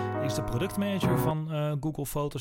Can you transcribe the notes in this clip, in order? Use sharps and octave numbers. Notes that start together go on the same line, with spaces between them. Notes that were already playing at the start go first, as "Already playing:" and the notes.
Already playing: G#2 B3 F#4 G#4 B4
D#4
C#2 B2 F#3 B3 C#4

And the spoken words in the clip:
Die is de productmanager van uh, Google Foto's.